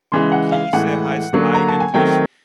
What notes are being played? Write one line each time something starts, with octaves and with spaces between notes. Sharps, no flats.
C#3 E3 G#3 C6
F#5
F5
A2 E3 G#3 F#5
D3 F#3 A#3
A#5
A5
G#5
D#3 F#3 A3 C4 G5